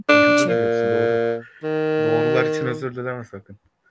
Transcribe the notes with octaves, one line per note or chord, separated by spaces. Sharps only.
D4
A#2
D#3